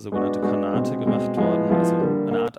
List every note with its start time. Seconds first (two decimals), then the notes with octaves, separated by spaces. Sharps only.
0.12 G#3 B3 D4 F#4
0.42 G#3 B3 D4 F#4
0.74 B2 G#3 C4
1.06 B2 G#3 C4
1.37 F3 G#3 B3 E4
1.68 F3 G#3 B3 E4
1.99 D3 G3 A#3
2.31 A#3